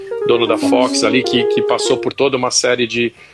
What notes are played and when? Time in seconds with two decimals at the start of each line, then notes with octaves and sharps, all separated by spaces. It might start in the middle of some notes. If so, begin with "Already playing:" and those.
Already playing: G4
0.11 A#4
0.21 G#4
0.32 F4 G4
0.46 D#4
0.62 C#4
0.75 C4
0.87 C#4
0.94 G#4
1.08 A#4
1.24 F4 G4
1.39 G#4
1.80 G#4
1.85 F4 A#4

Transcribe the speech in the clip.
dono da Fox ali, que, que passou por toda uma série de,